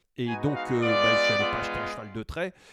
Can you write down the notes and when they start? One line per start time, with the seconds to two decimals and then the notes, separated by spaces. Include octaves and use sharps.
0.25 G#3 B3 D#4 F#4 G#5
0.53 F5
0.81 G#3 B3 F4 D5
1.39 G#3 B3 F4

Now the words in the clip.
Et donc, euh, bah, je n'allais pas acheter un cheval de trait.